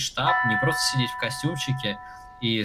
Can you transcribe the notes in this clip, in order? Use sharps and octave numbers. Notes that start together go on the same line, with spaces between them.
F#5 B5 E6 A6